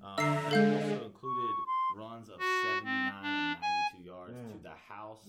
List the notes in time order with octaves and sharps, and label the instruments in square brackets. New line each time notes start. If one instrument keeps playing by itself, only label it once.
[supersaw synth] D3 E5 A#5 [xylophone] E6 C7
[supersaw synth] D3 G#3 [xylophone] A4 F5 G6
[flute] C#6
C6
[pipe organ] F#4
C4
D4
G#5